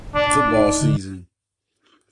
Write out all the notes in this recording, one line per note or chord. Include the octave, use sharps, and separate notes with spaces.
A#2 D4
D#4
D3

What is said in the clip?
football season,